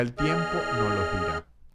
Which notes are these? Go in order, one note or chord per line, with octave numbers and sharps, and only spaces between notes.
E2 G#4 D#5 F6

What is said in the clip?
el tiempo nos los dirá.